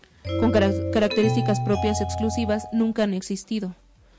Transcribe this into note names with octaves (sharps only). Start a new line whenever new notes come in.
F#2 E4 C5 D5
B3 A4
B2 G5
F2 D#5 F#5 G#5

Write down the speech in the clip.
con características propias exclusivas, nunca han existido.